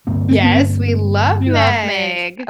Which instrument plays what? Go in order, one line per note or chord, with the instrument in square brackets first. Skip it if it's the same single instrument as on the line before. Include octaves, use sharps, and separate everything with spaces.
[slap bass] G2 D3 A#3 C4